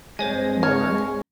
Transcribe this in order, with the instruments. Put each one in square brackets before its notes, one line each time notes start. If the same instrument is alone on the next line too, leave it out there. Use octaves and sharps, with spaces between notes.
[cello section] G2 C4 [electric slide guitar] G#3 [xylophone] C5 C#5 G#5
[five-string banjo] C#5 [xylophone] F6